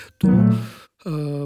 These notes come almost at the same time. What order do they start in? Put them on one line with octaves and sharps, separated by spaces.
F#3 B3 A#2 A3